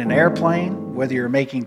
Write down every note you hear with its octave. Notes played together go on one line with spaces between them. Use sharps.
G2 D#3 E3 G#3 A3 C4